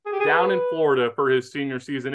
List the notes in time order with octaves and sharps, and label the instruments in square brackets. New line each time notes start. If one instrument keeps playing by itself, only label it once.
[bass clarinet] G#4
G4
G#4
B4